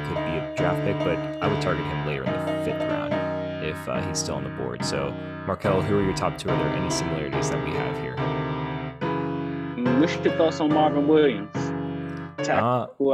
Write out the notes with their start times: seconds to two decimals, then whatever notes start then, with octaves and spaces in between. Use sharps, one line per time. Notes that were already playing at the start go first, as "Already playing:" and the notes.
Already playing: D2 D3
0.16 D#4
0.57 D2 D3 D#4
1.00 D#4
1.42 D2 D3
2.26 F#2 D#3 D#4
2.47 D#4
2.69 D#4
2.80 D#4
2.89 D4
3.11 F#2 D#3 D#4
3.95 F#2 D#3
4.80 F#2 D#3
5.64 D2 C3 D#3
6.48 D2 C3 D#3 D#4
6.90 E4
7.32 D2 C3 D#3 G#4
7.74 A4
8.17 D2 C3 D#3
9.01 F#2 C#3 E3 B4
9.85 F#2 C#3 E3 C5
10.28 C#5
10.70 F#2 C#3 E3 D5
11.55 F#2 C#3 E3
12.38 D3 C#5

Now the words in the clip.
could be a draft pick, but I would target him later in the fifth round if uh, he's still on the board. So, Markel, who are your top two? Are there any similarities that we have here? Mm, What's your thoughts on Marvin Williams? Tackle